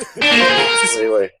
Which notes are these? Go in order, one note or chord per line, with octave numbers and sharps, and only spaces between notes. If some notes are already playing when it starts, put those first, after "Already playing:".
D4
A#3
C5
G#4
A#4